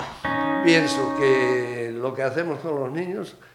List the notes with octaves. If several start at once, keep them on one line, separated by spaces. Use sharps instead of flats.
C#4 D#4